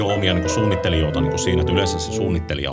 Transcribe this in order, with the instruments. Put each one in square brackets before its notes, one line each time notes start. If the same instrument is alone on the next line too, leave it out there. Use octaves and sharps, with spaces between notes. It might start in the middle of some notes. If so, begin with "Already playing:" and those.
Already playing: [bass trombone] D#3 [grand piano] C5
[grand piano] E5
D#5
B4
C5
E5
D#5
[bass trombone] C3 [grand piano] B4
[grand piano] A4
B4
[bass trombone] B2
[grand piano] A4
[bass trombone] G2 [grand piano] G4
[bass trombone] A2